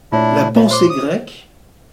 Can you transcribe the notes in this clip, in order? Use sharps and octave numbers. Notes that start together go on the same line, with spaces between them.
A#2 A3 D4 E4 F4 C#5
F4 C#5 D#5
C5 C6 D6
D#6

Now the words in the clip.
la pensée grecque.